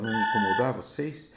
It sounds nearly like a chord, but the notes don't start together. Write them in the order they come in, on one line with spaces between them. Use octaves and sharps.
F#6 G#6 A6 A5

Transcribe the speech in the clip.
não incomodar vocês,